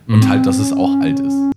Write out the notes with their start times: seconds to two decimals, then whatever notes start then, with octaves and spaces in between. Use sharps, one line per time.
0.21 C4
0.59 C#4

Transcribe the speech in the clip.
Mhm. Und halt, dass es auch alt ist.